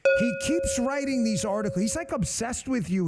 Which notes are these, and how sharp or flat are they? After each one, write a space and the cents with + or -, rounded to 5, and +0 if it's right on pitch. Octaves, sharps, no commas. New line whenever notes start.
C#5 -30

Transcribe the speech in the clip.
He keeps writing these articles. He's like obsessed with you.